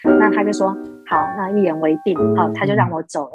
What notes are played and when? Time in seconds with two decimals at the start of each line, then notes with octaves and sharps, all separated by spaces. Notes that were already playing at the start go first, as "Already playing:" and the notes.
0.04 B3 D#4 F#4 G4 C#5 F6
1.11 G5 C#6 A6
2.16 A2 G#4 D#6